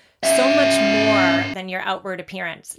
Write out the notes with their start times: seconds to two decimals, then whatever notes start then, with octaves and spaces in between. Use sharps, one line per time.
0.23 C#4 E5